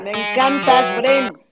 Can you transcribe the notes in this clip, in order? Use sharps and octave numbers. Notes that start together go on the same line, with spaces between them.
G#3
G3
F3
F#3 B4 E5 G5
G3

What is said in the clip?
Me encantas, Bren.